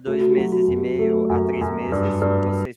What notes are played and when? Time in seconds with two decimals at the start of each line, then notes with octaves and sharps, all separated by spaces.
0.07 A3 F#4
0.20 F#4
0.30 G4
0.37 F#3
0.52 F#4
0.68 F#2
0.76 G4
0.99 A3 A4
1.29 F#2
1.61 F#2
1.92 G2
2.21 G2